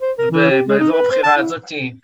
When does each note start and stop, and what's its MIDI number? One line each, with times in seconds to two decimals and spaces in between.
0.02 0.12 72
0.18 0.27 70
0.31 0.49 52
0.51 0.62 67
0.68 0.79 56
0.80 0.88 63
0.92 1.06 71
1.11 1.23 72
1.23 1.34 81
1.38 1.50 64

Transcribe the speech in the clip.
ובאזור הבחירה הזאת